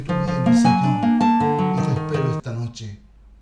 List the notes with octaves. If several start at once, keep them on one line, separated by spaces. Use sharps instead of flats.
F3
F3
A#3
F#3 G#5
D4
A#3
A#3 A5
D3
F#3
D#3
D#3
D#3